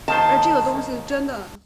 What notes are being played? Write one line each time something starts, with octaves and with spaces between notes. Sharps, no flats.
D#2 D#3 C5 A5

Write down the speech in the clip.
而这个东西真的